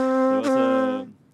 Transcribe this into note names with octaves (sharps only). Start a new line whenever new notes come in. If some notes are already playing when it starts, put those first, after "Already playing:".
Already playing: C4
D4
C4